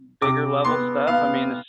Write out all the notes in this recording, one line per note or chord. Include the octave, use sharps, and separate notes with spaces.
C3 D6
B3 C6
B3 F5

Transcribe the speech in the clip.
bigger level stuff. I mean,